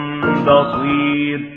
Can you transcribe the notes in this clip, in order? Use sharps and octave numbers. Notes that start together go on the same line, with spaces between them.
A#2 F3 A#3 D#4 A#4 F6
D#6
D#6
D#6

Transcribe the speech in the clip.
بصير